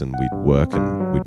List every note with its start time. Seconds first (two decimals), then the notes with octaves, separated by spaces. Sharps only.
0.14 F#5
0.32 G2
0.54 C4
0.73 G2
1.00 F#3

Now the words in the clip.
and we'd work and we'd